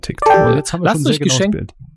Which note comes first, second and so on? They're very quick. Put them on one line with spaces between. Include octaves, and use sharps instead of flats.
D5 A4 G5 G4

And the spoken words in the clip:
tickt. Und Ja. jetzt haben wir Lasst schon ein sehr euch Geschenk- Bild.